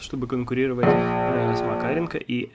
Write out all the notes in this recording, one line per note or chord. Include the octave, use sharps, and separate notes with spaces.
A#1